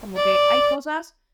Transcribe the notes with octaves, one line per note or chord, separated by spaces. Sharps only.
D5